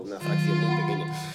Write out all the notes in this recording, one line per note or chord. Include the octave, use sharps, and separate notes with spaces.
D#3 F#3 F4
F#5 B5